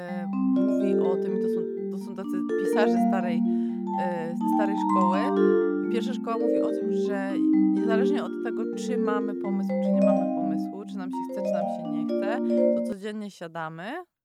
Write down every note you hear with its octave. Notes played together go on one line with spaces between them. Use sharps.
G3
C4
F4 D5
D#5
G3 G4
A4
G3 G4
A4
A#3 A4
A4
F4 G4
G3
A#3
D4
F4 A4
A#4
A#3
F5
G3 F5
A#3
F4
G3
A5
G3 G5
A#3
D#4 A5
G5
G3 A5
A#5
G3 C6
A#5
D4 F5
G4
F4 A4
G3
A3
C4
A4
D#4 A#4
D5
C5
A3 A#4
G4
G3
C4
D#4
G3
A#3 G4
D4
F4
A#3
A#4
G3 A4
A4
C4
A#4
F4
G3
G3 C5
D5
C4
D#5
G5
D#4 F5
G3
G3
C4
F4 A#5
C5
G3 D5
D#5
F5
A#3 G5
D4
F4 D5
A#3
D5
A#3 C5